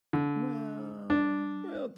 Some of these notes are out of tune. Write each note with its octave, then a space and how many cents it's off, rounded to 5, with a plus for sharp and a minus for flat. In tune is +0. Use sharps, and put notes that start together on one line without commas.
D3 -25
D4 -5